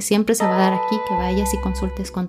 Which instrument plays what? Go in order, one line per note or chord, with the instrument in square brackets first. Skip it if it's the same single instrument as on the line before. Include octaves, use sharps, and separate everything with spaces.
[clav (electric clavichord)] A4 D#5 A#5 [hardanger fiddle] B4 [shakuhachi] A5
[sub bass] C2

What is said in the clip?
siempre se va a dar aquí, que vayas y consultes con